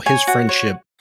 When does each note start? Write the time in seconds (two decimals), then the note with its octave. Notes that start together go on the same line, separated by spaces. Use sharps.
0.06 C#5 G#5
0.27 F#4
0.49 C#5